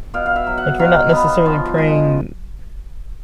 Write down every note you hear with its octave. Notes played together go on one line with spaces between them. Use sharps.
B2 F5
F5
E5
F#3
F#5
D#3 F5
B3
F3
G#3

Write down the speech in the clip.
like you're not necessarily praying